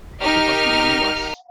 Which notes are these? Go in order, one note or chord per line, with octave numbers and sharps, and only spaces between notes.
D#4 G4 A#4 F6